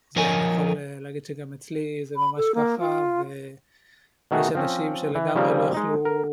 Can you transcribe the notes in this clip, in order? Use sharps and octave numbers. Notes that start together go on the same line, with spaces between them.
F3 A#4 C#5 D#5 G#5
B5
A4
A#3
F4
B2 D#3 A3 F#4 G#4
F3 C4 C#4
E3
C#3 F3 G3 A#3 C4 G4
G#3 D#4
A#4